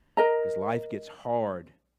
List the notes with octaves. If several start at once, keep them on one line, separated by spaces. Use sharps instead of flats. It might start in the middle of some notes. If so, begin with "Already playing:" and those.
A#4 D#5 A#5